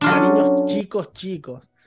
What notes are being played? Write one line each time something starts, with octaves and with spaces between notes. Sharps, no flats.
F#3 C#4 D4 F4 A4